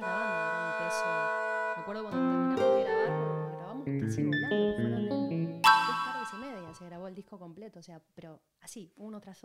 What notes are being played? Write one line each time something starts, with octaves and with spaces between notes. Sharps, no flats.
A3 B4
F3 C4
G4 A#4 C5
A4
D#3
C#3
A2
D3
A6
G#3
A#2
G#3
C#4
E3
A5 B5 C#6 E6 G6